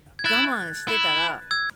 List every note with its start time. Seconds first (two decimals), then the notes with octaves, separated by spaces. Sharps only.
0.19 G#6
0.25 E4 F#6 A6
0.88 E4
1.51 E6 G#6